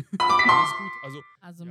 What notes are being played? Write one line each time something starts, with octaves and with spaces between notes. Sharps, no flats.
B5
D6
B6
C6